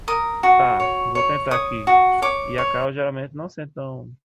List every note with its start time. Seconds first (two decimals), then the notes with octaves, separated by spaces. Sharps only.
0.08 A#4 D#6
0.43 F#4
0.80 C#5
1.15 C#5
1.51 C#5 D#6
1.87 F#4
2.22 C#5 D6
2.58 C#5